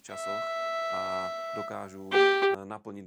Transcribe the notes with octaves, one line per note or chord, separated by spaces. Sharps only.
E5
G4